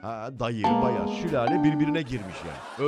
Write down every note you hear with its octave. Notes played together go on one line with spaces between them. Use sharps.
G#3 A#3 B3 A5
D4 G5